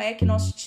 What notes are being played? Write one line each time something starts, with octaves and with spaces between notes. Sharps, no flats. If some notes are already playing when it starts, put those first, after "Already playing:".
F#2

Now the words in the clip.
é que nós